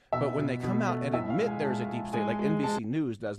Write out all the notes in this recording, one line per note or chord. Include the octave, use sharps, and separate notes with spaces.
B2 E5
B2
B2
A3
A2 E5
F5
G#3
G#5
G#3 A5
G#3
G#3 G#5
G#3
G#3 A5